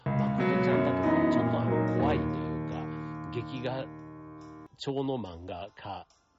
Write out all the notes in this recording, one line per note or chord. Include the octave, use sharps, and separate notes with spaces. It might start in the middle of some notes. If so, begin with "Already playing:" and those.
C#2
B2 F#3 B3
F#2
E3 B3 D#4
A#2
F#3 A#3 D#4
D#2